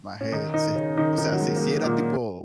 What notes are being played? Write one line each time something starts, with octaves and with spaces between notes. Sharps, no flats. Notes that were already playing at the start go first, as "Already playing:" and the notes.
C#4
D#3 D#4
D#3 D#4
C#3 C#4
D#3 D#4
D#3 D#4
F#3
G#3
A#3
G#3
A#2 A#3